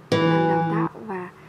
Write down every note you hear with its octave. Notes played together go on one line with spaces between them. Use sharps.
E3